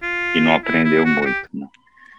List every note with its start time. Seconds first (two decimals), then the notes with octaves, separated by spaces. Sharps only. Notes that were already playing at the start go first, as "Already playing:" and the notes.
0.03 F4
0.65 E4
0.85 E4
1.05 F#4
1.22 F#4
1.25 G4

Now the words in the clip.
e não aprendeu muito, né?